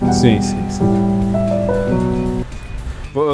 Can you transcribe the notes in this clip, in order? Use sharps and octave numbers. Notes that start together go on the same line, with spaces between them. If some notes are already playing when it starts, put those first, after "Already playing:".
Already playing: E2 B2 G3 G5
F#5
A2 G3
E5
D5
B4
B2 F#3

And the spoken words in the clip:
Sim, sim, sim. Eu